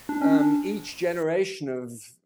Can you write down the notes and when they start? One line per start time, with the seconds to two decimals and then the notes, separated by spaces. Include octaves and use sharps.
0.09 D4
0.21 C#4
0.35 D4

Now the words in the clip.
um, each generation of